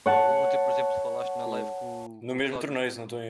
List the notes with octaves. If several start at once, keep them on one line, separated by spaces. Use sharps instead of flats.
C#5 F#5 A5